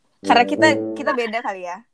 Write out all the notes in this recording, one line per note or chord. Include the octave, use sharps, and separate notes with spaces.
G2
A2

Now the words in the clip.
karena kita kita beda kali ya.